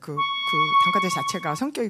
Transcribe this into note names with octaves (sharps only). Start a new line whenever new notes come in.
C#6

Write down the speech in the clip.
그, 그 단과대 자체가 성격이